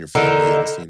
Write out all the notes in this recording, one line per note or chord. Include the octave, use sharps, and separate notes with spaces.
D3 D#4 E4 A#4